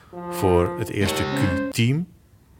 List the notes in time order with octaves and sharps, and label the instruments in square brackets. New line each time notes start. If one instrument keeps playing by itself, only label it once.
[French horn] F3
[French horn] D#2 [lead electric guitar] G#3 C#5
[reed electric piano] C#4 [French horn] C5